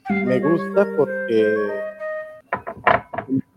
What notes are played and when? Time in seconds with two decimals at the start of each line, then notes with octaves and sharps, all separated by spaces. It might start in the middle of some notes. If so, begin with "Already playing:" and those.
0.05 G5
0.09 G3 F5
0.26 D#5
0.42 C#5
0.57 C#5
0.73 A#4
1.05 C5
1.36 C5
1.56 C#5
1.67 D#5
1.99 D#5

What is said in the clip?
me gusta porque